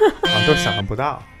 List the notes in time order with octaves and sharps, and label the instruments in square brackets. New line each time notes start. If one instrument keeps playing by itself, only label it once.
[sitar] F3 [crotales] G6 G7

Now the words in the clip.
啊，都是想象不到。